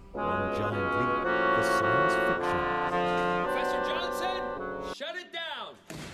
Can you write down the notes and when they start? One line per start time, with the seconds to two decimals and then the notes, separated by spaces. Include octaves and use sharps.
0.13 C#2 B2 G#3 C#4
0.69 C#2 B2 G#3 C#4
1.23 A2 F3 A#3 C#4 F#4
1.79 A2 F3 A#3 C#4 F#4
2.34 F2 D3 F3
2.89 F2 D3 F3
3.45 F#3 B3 D4 G4 C5
4.00 F#3 B3 D4 G4 C5
4.55 D2 C#3 F#3